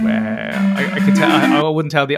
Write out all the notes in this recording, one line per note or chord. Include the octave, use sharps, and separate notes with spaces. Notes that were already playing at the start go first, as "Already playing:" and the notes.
Already playing: A3
G3
F#3
G3
E4
D#4
C4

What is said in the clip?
Uh, I, I could tell. I, I wouldn't tell the.